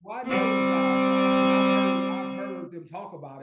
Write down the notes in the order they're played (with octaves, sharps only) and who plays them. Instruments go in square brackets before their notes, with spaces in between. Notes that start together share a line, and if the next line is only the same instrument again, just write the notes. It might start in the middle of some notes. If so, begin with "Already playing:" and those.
[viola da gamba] G3 C4